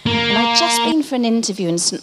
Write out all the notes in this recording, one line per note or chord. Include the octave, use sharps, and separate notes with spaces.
A#3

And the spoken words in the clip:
And I'd just been for an interview in St.